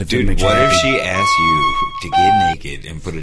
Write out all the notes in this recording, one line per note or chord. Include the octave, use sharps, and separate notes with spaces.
E5
C#6
G5